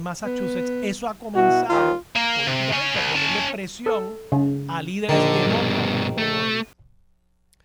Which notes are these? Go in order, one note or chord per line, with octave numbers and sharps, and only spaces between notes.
B3
B2 E4 F#4
D#2 F4
A#3
C3
C#3 C#4
C2
C#4 A5
A4
C#3
A#1 D3 D#3
G2 B2
A3